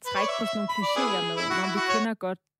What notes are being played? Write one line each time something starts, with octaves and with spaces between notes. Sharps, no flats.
B4
C#5
D5
E5
E5
B5
D5
B3 E4 G#4
E4
F#4
E4
F#4
C#5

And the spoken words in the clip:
trække på sådan nogle klichéer med, når vi kender godt